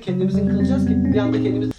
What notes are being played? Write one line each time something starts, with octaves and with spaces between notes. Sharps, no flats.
C#3 F#3
G3
F2 G3
B3
F2 C4
F2 B3
C#4
A#2 C4
D#4
A#2 G#4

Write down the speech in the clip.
kendimizin kılacağız ki bir anda kendimizi